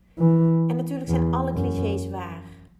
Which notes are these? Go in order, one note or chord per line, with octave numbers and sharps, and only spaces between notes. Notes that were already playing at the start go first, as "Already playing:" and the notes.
E3
E2
F#2